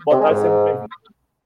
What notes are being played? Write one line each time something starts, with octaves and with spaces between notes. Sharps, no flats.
C3
G#3
G#2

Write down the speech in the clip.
Boa tarde, seja muito bem-vindo.